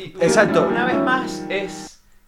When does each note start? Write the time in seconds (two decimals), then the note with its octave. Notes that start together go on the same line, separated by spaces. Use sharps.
0.19 E3
0.27 D#3 F3 A#3
0.38 F3 G3
0.48 F3 G3 C#4
0.52 E4
0.59 E3 F#3
0.69 D#3 F3 A#3
0.91 D#3 F3 C#4 E4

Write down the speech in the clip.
exacto. Una vez más es